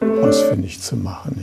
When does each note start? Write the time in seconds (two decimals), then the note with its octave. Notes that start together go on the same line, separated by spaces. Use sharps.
0.01 A3 G4
0.17 C#5
0.24 D4
0.33 C#5